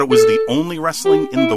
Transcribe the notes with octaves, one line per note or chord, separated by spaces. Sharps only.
A4
G4
E4